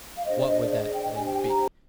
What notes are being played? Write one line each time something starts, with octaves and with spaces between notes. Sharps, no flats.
F5
D4 G#4 C5 D#5
D5
D#5
D5
D5
D#5
G5
D4 G4 C5 G#5
G5
G#5
A#5